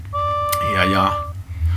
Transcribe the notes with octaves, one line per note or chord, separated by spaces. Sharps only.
D5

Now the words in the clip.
Ja, ja